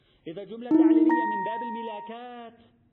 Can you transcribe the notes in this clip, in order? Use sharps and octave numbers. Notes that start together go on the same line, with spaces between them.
D#4 E4
A#5 A#6